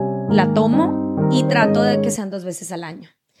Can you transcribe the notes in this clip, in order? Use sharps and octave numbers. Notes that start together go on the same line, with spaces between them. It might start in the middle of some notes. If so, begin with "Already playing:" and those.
Already playing: C3 G3 C#4 G#5
G#2 D#3 A#3
G2 G3 C4 D#4
D#3 G3 C4 A#4
C5
C#5
G#2 D#3 G#3 C#4 D#5
D#5
D#5
C#5